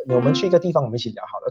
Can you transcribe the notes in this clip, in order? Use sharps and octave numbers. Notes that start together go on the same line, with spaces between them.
F4
A#3
C4
F4